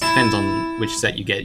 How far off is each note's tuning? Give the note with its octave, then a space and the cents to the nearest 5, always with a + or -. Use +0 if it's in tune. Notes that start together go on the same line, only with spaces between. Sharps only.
E4 +0 A5 +0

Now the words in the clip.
It depends on which set you get.